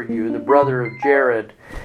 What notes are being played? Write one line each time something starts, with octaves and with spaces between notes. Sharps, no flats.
A#3
D4
B5
C3
C7
G#5
D5